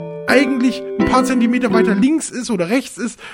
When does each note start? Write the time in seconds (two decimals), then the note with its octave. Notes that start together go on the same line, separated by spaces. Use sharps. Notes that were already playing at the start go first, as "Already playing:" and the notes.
Already playing: E3 A4 D5
0.29 C4 G4 D5
1.00 G3 C4 E4 B4
1.70 F#3 B3 F#4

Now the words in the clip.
eigentlich ein paar Zentimeter weiter links ist oder rechts ist,